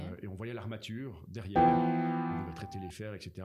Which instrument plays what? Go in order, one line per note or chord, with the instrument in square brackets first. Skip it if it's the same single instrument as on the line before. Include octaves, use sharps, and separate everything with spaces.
[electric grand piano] E3 F3 B3 [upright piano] G5